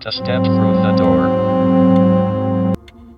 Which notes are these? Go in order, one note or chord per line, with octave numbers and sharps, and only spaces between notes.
G#2 F#3 C4